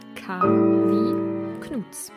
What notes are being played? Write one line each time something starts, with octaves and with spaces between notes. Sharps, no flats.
A2 G3 D#6